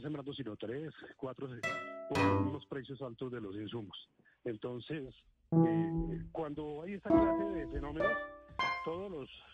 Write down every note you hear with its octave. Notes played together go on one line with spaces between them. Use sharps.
E5
G2
E3
E4
D5
C6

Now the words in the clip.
sembrando sino 3, 4, por los mismos precios altos de los insumos. Entonces, eh, cuando hay esta clase de fenómenos, todos los,